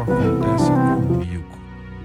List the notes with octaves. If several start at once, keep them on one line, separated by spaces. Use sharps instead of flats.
C2 C3 E3 B3 B4
A4
E4
C2 C3 E3 B3 D4
C4
F3